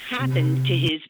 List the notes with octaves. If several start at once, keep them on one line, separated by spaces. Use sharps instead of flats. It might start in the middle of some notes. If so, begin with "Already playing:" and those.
C3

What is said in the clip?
happened to his